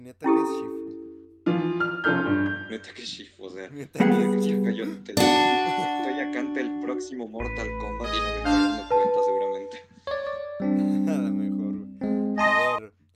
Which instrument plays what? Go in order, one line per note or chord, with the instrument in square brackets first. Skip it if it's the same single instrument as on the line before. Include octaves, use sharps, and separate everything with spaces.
[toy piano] C#4 E4 G4 A4
[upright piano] E3 F3 F4
F6
F1 C#4 F4 A4 F6 G6
G2
G6
[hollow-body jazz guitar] G3 B3 G#4 F#5
[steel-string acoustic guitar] D4 F#4
[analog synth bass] A1 [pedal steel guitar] B4
[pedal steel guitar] G#4 [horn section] D#5
[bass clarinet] D4 [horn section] C5 F5 [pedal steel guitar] G6
[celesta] B4 A5
[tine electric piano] C#5 D5
D5
G3 C4 D4
G#3 C4
[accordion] D#5 [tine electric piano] G#5 A5 C6